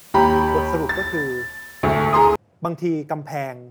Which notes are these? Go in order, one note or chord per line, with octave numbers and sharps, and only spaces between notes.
D#2 G4 A#5 B5
A6
D2 A3
G#4 A#5 C6 D#6